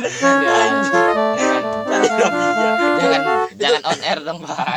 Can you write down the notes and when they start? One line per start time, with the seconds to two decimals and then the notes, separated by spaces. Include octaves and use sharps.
0.22 C#4 C#5
0.45 F4 A4
0.70 C#4
0.93 F4 A4
1.07 D#5
1.15 A3 D5
1.39 C4 D#4 G4
1.62 A3
1.85 C4 D#4 G4
1.99 F#5
2.09 A3 F5
2.31 D4 F4
2.55 A3
2.79 D4 F4
3.01 C#4
3.25 F#4 A4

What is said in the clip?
Jangan dia jangan. Tali rafia jangan jangan on air dong pak.